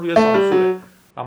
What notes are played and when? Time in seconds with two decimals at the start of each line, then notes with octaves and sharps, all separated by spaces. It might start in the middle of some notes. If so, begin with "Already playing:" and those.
0.16 A3
0.34 G3
0.52 F#3